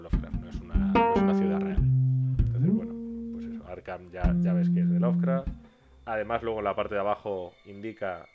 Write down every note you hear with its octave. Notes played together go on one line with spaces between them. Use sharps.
A#3
A#3
A#3
G3
A#3
G3
C3
A#2
A#3
F3
A#3